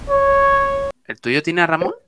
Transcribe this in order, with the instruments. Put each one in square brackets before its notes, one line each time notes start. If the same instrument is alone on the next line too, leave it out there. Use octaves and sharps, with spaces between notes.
[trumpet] C#5